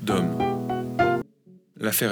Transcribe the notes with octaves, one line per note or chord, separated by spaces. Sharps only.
B2 G#3 B3 E4 F#4 F#5
G4 G5
F#4 F#5
C3 F3 A#3 F4 F5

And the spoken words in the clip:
d'hommes L'affaire